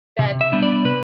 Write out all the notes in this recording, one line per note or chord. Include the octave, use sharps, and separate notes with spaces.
C3
E5
G3 B3 D4
D5
C3 B4